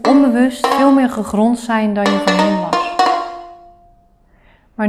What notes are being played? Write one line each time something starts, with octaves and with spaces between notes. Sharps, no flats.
D4
C4
C#4
D4
D4
D#4
F4
F#4
F4